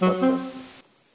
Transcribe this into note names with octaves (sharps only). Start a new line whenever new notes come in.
F#3
C4